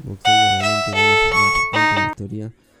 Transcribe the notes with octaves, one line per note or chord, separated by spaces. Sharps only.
F#5
E5
A4
C#6
D#4